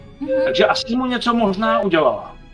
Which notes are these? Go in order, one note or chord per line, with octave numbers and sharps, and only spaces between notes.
C5
D5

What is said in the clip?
Mhm. takže asi mu něco možná udělala,